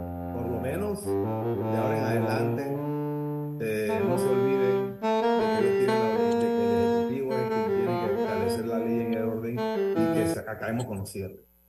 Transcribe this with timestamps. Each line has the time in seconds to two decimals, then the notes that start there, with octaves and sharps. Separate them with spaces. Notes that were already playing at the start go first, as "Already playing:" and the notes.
Already playing: F2
1.05 G2
1.24 A2
1.42 A#2
1.55 G2
1.61 A2
2.10 A#2
2.19 A2
2.37 A#2
2.57 C#3
2.75 D3
3.89 A3
3.99 G3
4.08 F3
4.16 G3
5.02 A3
5.22 A#3
5.40 A3
5.60 G3
5.88 A3
6.17 A#3
7.30 A3
7.49 A3
7.67 G3
7.87 F3
8.06 G3
8.16 A#3
8.25 A3
8.44 A#3
8.65 A#3
9.57 A3
9.76 G3
9.95 E3
10.15 E3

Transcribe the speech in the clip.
por lo menos de ahora en adelante eh, no se olviden de que ellos tienen la de que el Ejecutivo es quien tiene que establecer la ley en el orden y que acabemos con los cierres.